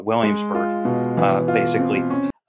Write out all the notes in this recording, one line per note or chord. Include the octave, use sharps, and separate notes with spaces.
G#3
F4
B2
E3
F4
C4
C#4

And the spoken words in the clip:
Williamsburg, uh, basically.